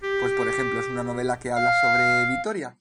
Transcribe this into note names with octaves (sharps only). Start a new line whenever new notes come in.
G4
F5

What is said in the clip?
Pues, por ejemplo, es una novela que habla sobre Vitoria.